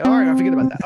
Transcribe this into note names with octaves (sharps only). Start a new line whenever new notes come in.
C4